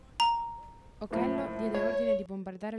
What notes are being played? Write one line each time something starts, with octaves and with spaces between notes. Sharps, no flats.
A#5
F#1 A2 F3
C#5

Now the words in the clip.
Ochello diede ordine di bombardare